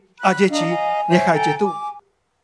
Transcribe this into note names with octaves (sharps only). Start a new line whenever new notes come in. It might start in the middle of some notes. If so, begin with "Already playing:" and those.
B5 F#6
D4 D#5 F5 A#5
G#5
C5 C#5 E5
A4 G5 A#5
D6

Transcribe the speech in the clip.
a deti nechajte tu.